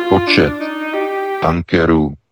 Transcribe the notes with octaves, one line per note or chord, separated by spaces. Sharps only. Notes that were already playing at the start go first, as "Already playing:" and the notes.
Already playing: F4
D4
D#4
G4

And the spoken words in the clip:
počet tankerů